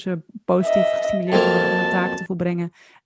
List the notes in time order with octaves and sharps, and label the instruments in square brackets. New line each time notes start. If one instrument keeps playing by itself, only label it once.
[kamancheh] D#5 E5
[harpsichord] F2 F#3 A#3 [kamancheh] A5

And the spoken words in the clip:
ze positief gestimuleerd worden om een taak te volbrengen,